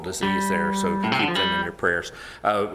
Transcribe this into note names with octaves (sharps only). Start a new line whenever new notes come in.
G3
A2
C3
D3
F3
G3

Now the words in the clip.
disease there. So keep them in your prayers. Uh,